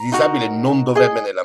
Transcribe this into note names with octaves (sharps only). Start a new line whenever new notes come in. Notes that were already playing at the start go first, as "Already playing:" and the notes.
Already playing: A#5
D#4 F#4 A#4
G#4 D#5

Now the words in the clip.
disabile non dovrebbe nella